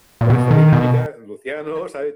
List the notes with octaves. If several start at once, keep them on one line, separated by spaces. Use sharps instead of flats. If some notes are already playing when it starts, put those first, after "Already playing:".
A#2
B2
D#3
B2